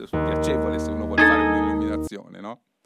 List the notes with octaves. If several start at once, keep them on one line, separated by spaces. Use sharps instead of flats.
D#2
D#4 A4 D#5 G#5